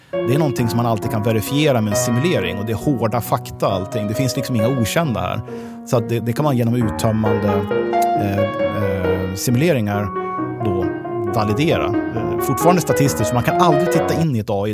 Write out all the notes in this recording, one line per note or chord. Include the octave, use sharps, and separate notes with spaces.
F3 C#5
F2
C#3
B3
B2 D#5
A#3
F#3
B2
C#3 D#5
D#5
B3 D#5
C#5
F#3 C#5
B2
A#3
A#3
D#3
D#2
G#3 A#4
G#4
A#2 A#4
F5
D#3
C#5
G#2 C#5
B4
D#3 A#4
G#2
F#3 F#4
F#4
B2 D#4
F4
D#3 D#4
F4
F#2 F#4
G#4
D#3 F4
D#4
D#2 F4
F#4
D#3 G#4
B4
D#2
D#5
F3 F5
D#5
B4
F#2 C#5